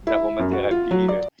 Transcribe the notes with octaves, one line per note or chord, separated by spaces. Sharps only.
E4
F#2
F#4
F4
F#3
D5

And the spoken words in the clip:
d'aromathérapie euh,